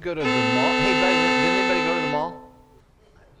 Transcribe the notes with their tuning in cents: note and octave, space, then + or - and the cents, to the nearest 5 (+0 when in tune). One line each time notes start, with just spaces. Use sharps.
C4 -45 A4 +0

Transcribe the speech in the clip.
go to the mall. Hey, did anybody go to the mall?